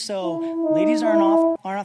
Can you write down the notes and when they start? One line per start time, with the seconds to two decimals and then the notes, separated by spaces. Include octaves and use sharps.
0.23 E4
0.64 D#4
1.04 E4